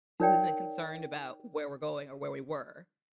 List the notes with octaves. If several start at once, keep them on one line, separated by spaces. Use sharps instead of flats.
D#4 A#4 C#5 D5 G5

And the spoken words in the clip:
who isn't concerned about where we're going or where we were